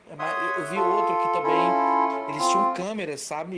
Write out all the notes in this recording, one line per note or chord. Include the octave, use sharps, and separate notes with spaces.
C#5 E5 F#5 C6 D#6
F4 A4
C#4 E4 F4 A4
C4 F4